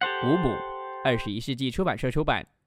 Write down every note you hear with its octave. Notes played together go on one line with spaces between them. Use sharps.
G4 A4 C5 F#5